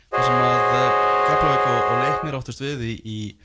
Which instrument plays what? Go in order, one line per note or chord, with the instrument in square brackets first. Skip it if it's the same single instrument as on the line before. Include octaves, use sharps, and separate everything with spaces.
[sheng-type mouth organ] F#4 G#4 C5 C#5 D#5